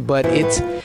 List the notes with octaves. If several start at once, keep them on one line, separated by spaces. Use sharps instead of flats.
A#2 E3 E4 C5 E5
A2 B4
F4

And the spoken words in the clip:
But it's